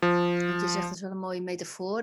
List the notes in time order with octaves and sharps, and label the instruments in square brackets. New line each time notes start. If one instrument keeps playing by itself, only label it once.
[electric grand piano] F3